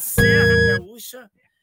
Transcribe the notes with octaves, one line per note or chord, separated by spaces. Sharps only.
E2 A2 C3 G3 A#4 G#6